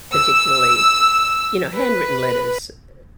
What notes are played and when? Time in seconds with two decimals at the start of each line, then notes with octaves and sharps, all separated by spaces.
0.13 E6
1.77 B4